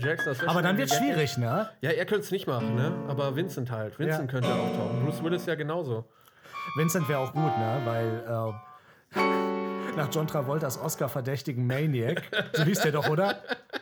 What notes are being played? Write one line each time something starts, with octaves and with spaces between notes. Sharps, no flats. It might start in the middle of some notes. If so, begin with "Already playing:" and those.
G#6
G#6
G6
F5
E6
C#3 A3
F2 A#2 D3 F#3 F#5 D6
A#5 C#6 D6
C6 D#6
D#4 F4 G5 C6 D6
B4 C#5
F#5 C6 D6
G3 C#4 F#4 A4 C#6 C#7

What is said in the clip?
Jackson. Aber dann wird schwierig, ne? Ja, er könnte es nicht machen, ne? Aber Vincent halt. Vincent Ja. könnte auftauchen. Bruce Willis ja genauso. Vincent wäre auch gut, ne? Weil äh, nach John Travoltas Oscar-verdächtigen Maniac, so hieß der doch, oder?